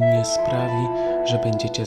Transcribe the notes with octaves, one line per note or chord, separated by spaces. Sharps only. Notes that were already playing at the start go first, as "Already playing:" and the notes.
Already playing: E4 E5
A3
F3 C6
B5
F3 A5
B5
E4
B3
B3
F4